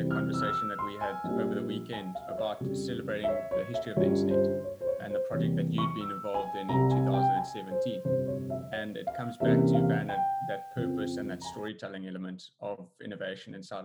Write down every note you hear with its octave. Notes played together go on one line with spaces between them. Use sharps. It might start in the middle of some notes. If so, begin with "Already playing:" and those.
Already playing: F2 C3 E3 G3 C4
F6
E6
F6
E6
C6
G#5
A#1 A#2 G3
G#5
F5
E5
C#5
F2 C#3 G3
E5
C#5
C#5
E5
G1 G2 G3 C#4 F4 C#5
C5
C#5
C5
C#5
C5
E2 C3 G3 A#3 C#5
C#6
E6
G#5
C2 C3 G3 A#5
G#5
G5
G#5
C5
G1 F2 C3 C5
C#5
E5
C#5
F5
E2 C3 E3 A#3 C#4 E5
F5
G5
F2 C#3 F3 C4 F4
A#5
G#5